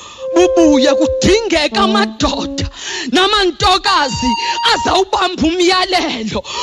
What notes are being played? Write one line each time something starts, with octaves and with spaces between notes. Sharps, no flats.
C5
A3
C#4
A#5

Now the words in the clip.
bubuye kudingeka amadoda namantokazi azawubamba umyalelo